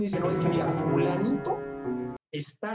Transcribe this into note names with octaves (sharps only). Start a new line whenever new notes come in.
E3
E3
F#3
E3
E3
E3
D#3
C#3
B2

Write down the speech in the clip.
y dice, no, es que mira, fulanito está